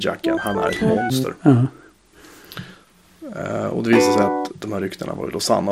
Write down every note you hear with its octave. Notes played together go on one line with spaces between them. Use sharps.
E4
G6
A4
B6
A3
F#5
C3
D4 F#4 B4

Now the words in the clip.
Jack igen. Han är ett monster. Ja. Eh, och det visade sig att de här ryktena var ju då sanna.